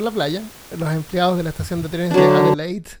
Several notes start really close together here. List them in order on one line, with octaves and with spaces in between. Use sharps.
D4 F#3 D3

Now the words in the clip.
en la playa, los empleados de la estación de trenes de Adelaide